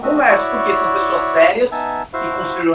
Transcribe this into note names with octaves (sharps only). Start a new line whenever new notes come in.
A3 C4 F#4 D#5 E5
E4 F#4 C#5 D5 E5
B3 D#4 E5 G#5 A5
E4 F#4 C5 E5 F5